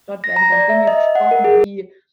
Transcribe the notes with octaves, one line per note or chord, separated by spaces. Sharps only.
A#6
A#5
D5
E5
D#5
F#5
A#4
G#4